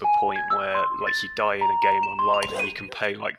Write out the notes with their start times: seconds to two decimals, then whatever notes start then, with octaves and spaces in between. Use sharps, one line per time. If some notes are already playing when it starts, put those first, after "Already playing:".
0.04 G#5
0.36 G#6
0.50 E6
0.75 C6
1.07 A6
1.61 A#5
1.83 A#5
2.03 E7
2.19 C6
2.34 F7
2.59 D#7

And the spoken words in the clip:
the point where like you die in a game online and you can pay like